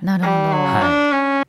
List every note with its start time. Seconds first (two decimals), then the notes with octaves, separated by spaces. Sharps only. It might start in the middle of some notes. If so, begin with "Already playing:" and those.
0.22 G3
0.52 F#3
0.82 D4
1.12 C#4